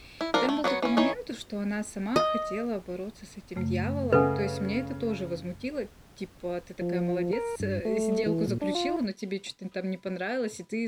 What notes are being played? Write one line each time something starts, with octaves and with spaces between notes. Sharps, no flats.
E4
F3 D4 A#4
A3
F#3 B3 G#4 C#5
E3 C#4
E3 D#4 C#5
D#5
F#2 C#3 A3
C#3 A4 B4 E5 F#5 G#5
F3
A#4
G2
A3
E3
A#2
D4
F4